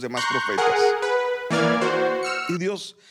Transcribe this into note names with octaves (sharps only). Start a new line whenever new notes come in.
A#5 C6 C#6 F#6 G6
G#4 A#4 F#5
B4
E3 A#3 D5 F6 G#6
F#4 C5
E6 F6 C#7